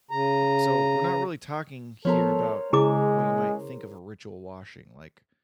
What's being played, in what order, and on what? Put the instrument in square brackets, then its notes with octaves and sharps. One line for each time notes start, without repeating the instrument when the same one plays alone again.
[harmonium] C#3 A#5
[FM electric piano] F3 B3 [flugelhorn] A4 [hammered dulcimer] A#4 C5 C#5
[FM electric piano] C#3 [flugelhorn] G#3 [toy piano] E4 G#4 D6